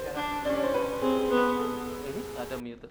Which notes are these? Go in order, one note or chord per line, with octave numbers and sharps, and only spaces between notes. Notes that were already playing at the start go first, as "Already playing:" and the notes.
Already playing: C5
D4
C#4 D5
C#5
C5
B4
C4 G#4
B3
A4